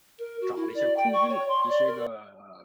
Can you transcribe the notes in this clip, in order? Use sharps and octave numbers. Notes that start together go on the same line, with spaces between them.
A#4
F#4
E4
D5
G5
C#6
C#5
C6
D5
A#4